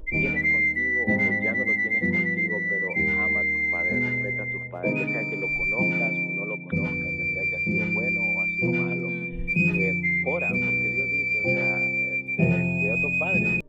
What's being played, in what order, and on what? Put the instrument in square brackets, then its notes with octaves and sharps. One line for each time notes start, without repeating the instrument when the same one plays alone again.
[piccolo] C7
[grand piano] D#2 D#3 G3 B3 D#4 [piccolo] D7
[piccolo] B6
C7
B6
[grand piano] G#2 G3 C4 D#4 [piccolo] B6
[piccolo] C7
B6
C7
B6
C7
B6
C7
[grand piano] G2 F3 B3 [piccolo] B6
[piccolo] C7
B6
C7
B6
D7
[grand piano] D#2 D#3 G3 [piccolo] C7
[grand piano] B2 G#3 B3
[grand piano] D3 G#3 B3 D#4 B4 [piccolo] D7
[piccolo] D#7
D7
[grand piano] D3 F3 G#3 C4 D#4
[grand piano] G1 F2 D3 G3 B3 [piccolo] D7
[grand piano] G#1 G#2 F3
C3 F3 B3 F4
[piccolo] D7
[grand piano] F2 D3 F3 [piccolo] D#7
[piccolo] D#7
D7
C7
D7
D#7
[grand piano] B1 B2 G3 B3 D#4 [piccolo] D7
[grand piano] C3 G3 C4 F4 C5
[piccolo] D7
[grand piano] F2 C3 F3 [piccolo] D#7
[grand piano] D2 C3 F3 G#3 C4